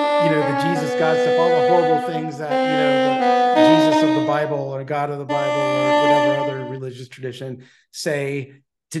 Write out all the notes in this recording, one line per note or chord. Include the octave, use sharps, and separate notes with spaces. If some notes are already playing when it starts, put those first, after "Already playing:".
Already playing: D4
C#4
B3
C4
B3
D#4
D#4
D4